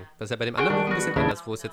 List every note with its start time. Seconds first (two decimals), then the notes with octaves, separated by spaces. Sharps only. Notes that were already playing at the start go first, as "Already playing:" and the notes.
0.58 F#4 G#4 G5
0.70 D#3 G3 D4
0.87 B3 F#4
1.16 D#2 C#3 E3 D4 E4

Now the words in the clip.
Ja. Das ist ja bei dem anderen Buch ein bisschen anders, genau, wo es genau.